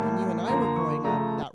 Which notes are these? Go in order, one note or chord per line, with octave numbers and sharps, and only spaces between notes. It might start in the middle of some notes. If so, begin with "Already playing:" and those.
Already playing: A2 G3 A#3 A5
D3 F3 A#3 A#5
A#5
C#6
C#3 F3 A3 A#5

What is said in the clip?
When you and I were growing up, that